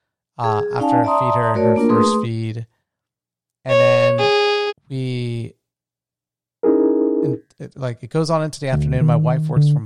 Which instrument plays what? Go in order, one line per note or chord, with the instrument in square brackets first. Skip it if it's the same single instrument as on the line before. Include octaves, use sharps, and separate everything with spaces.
[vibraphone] G#4
C#4 D#4 D5 F5 G#5 A5
D5 E5 A5 A#5 C6 D#6
A3 F#4 A#4 C#5 D5 A5
A#3 D4 F4 A#4
A3 G#4 B4 C6 D#6
[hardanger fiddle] C#5
G#4
[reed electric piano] C#4 D#4 E4 G#4 A#4
[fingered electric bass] D2
D#3
D3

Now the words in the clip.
Uh, after I feed her her first feed, and then we and it, like it goes on into the afternoon. My wife works from